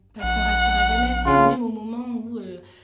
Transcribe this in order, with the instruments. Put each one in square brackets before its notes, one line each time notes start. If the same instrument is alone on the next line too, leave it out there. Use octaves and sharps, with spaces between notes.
[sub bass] A#1 [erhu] F#5
[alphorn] C#3 [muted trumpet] F4